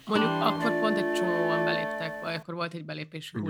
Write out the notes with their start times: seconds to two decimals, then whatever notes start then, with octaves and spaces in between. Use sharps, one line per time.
0.15 E3 G3 D4 C6
0.61 A3 F4 D5